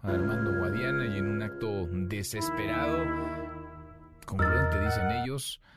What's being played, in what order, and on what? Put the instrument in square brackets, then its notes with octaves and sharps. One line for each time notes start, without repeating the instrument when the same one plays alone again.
[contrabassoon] C#2 [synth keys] C3 F4 B4 [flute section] F6 G#6
[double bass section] D#2 D#3 [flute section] E4
[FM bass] E2 [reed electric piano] A#4 D#5 [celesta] E6 F6 A6
[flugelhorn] F#5